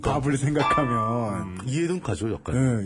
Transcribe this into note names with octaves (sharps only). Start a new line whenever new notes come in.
E4 A5 B5 D6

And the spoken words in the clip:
밥을 생각하면 이해는 가죠, 약간.